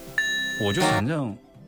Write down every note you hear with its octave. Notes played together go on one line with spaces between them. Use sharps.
A6
D#3 F#3 A#3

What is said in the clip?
我就承认